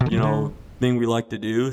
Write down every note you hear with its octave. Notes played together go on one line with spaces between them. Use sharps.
B2
D3
F#3
B2
D3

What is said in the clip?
you know thing we like to do.